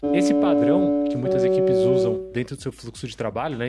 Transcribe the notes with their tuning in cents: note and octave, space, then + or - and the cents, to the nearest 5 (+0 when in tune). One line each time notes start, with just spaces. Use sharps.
D3 -25
F#3 +30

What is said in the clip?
Esse padrão que muitas equipes usam dentro do seu fluxo de trabalho, né?